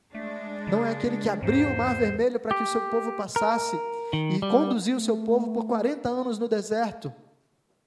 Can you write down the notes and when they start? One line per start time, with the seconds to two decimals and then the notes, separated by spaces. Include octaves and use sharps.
0.14 G#3 A3 D4
0.67 C#3
1.43 E2 G#2 C3 C5
2.51 G4
3.36 A#4
4.13 D#3
4.42 G3
4.92 A3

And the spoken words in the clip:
Não é aquele que abriu o mar vermelho para que o seu povo passasse e conduziu o seu povo por 40 anos no deserto.